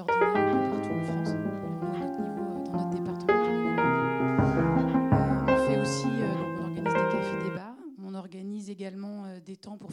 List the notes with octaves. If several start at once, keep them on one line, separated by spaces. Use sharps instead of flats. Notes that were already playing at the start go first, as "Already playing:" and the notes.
A#4
G#4
G#2 G4
C4
G#2
E3
E3
G#2
G3
E3
F4
C#4
G#3
F4
C#4
F3
F4
F4
A#3 G#4
A#3
E3
A#4
C3
C3
C3
C#2
E3
C4
C4
C#2
C4
C4 C5
C#3
C#3
C4
E3
E3
E3
E3
A#4
G3 C5
G3
E3